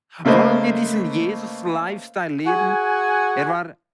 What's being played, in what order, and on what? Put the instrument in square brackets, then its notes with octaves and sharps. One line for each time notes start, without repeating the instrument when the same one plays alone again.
[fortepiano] C#3 A3 A#3 B4 C5 D#5
[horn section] F#4 G#4 F#5 G#5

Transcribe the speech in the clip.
Wollen wir diesen Jesus-Lifestyle leben? Er war